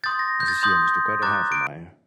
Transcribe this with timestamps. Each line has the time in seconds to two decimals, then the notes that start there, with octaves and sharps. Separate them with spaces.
0.04 C6 D#6 G6 A6
0.19 A#6
0.40 G6
0.48 A6
0.63 C6 D#6 G6
1.22 A#5 D6 F#6 A6
1.52 D7